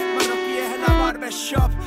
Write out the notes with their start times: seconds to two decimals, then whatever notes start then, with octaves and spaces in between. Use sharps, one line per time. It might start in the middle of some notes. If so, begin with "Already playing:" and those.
Already playing: F#4
0.80 E4